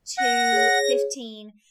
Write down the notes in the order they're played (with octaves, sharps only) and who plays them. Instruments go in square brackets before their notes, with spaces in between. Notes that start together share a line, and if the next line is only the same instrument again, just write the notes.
[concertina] F#5 [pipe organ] A#6
[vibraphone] G#4 C#5